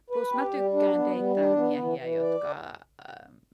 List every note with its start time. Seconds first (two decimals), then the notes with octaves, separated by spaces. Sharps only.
0.10 B4
0.32 G4
0.53 G3
0.73 D4
0.94 B3
1.14 G3
1.36 D4
1.56 B3
1.77 E3
1.98 E3
2.20 D5